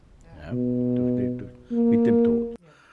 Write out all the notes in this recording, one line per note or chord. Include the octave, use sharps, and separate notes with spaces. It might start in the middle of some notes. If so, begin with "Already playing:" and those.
B2
A#3